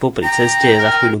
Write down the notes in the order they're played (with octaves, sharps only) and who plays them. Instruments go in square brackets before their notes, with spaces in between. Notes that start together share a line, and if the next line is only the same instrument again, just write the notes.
[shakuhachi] G5 [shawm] A#5
[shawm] A#4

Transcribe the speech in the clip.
popri ceste za chvíľu